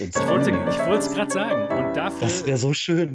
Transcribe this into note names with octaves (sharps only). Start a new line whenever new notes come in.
C#2 C#3 F3 A#3 C#5
D5
D5
C#5
D5
C#5 E5
C#3 G3 D4 D5
C#5
D5
E2 E3 G3 C#4 C#5 E5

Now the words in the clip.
Und ich wollte es gerade sagen. Und dafür, Das wäre so schön.